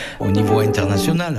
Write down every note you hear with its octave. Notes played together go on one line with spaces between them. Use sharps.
D4 A4
B3 A4
G4
F#3 G#4
B3
D4
F#3 G4